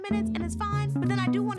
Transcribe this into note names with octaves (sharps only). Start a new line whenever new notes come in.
E1 A3
E2
C#3
C#4
B2 B3
B3